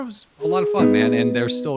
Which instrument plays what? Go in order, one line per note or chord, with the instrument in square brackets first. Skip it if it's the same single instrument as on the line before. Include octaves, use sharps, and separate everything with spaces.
[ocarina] G#4
[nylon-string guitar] B3 D#4